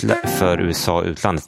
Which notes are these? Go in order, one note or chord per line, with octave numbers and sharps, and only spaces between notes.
F4
D2 C3 F3 A#3 D4 G4